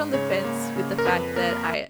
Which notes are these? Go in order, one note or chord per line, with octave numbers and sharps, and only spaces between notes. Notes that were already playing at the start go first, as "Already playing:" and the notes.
Already playing: G#2
C#3 C#5
A#3
C#3
A#4
F2 B4
A#3 A#4